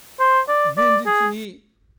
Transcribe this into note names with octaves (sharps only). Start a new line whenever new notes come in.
C5
D5
D5
G#4